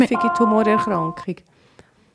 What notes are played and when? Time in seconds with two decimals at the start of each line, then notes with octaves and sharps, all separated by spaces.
0.14 F4